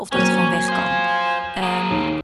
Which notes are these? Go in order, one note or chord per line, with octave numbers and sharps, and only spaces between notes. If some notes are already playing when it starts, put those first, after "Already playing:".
F#3 A#3 C4 C#4 G#5
C5 F5
A#3 G#4
D#2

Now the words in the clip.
Of dat het gewoon weg kan. Um,